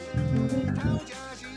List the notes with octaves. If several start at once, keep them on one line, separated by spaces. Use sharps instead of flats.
E1 D3
C3 A3
D#1 C4 C#4
G1
D#2 A2 C3